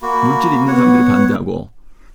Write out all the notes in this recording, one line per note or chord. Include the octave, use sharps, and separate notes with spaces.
A#3 F#4 B5
B3 C#5 F#5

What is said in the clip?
물질이 있는 사람들이 반대하고